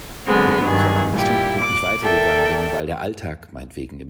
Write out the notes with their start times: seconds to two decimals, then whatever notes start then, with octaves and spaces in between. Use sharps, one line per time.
0.25 D3 F#3 G#3 B3 C4
0.62 G2 D#3 F#3 G#4
1.12 A#2 G3 E4 G4
1.60 D6 F#6
2.01 A4 A#4 D5 E5 G5